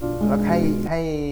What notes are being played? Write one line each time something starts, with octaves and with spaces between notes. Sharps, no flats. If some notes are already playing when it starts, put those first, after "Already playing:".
Already playing: B2 D4 F4
G#3
B2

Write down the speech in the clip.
แล้วให้ให้